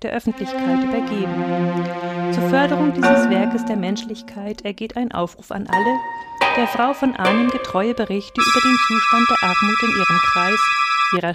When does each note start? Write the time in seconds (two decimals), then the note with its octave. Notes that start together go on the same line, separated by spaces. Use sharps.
0.24 C4
0.97 F3
3.03 A#3 B3 F4 C#5 A5 C#6
5.73 A#5
6.41 D#5 G5 G#5 A#5 B5
7.25 C5 D5
8.37 D6 E6 G#6 B6 D#7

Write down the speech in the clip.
der Öffentlichkeit übergeben. Zur Förderung dieses Werkes der Menschlichkeit ergeht ein Aufruf an alle, der Frau von Arnim getreue Berichte über den Zustand der Armut in ihrem Kreis, ihrer